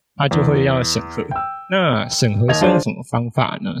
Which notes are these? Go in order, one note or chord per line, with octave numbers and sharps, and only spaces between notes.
E2
G5 E6
D#2 D#5 G#6 F7
F3 G#3 D4 C5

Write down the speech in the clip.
他就会要审核。那审核是用什么方法呢？